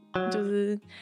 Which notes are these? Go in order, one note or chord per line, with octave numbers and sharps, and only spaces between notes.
F#3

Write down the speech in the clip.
就是